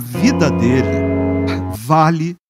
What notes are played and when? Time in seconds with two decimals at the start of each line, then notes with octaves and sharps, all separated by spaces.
0.15 F#2 F3 B4
0.70 E3 A3 G#4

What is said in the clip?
vida dele vale